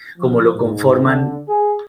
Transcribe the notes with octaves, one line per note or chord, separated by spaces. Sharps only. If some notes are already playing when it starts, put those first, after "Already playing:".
F3
G#2
D3
G#4